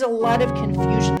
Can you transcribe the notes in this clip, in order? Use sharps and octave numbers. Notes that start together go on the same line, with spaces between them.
D#2 C#3 F#3 G#4 C#5
F#4 A#4